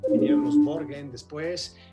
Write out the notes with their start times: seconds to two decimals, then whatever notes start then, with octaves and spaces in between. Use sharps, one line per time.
0.03 C5
0.09 D#4
0.14 A#3
0.20 G#4
0.25 D4